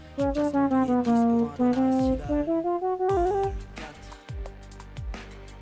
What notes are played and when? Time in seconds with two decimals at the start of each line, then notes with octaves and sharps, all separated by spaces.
0.17 C#4
0.35 D4
0.53 C#4
0.70 C4
0.88 B3
1.06 A#3
1.59 B3
1.76 C4
2.29 D4
2.47 E4
2.64 F4
2.81 F#4
2.99 F#4
3.08 G4
3.17 F4
3.25 F#4
3.31 G#4
3.35 G4